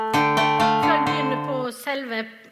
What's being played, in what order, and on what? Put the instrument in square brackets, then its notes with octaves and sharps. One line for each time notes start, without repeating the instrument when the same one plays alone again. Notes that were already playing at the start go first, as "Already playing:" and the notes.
Already playing: [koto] A3
D3 G5
A3 G5
A3 F5
D3
D3 C5